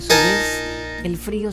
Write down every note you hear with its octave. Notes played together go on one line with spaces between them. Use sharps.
D#4 A#4 G#5 A5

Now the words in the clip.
su vez el frío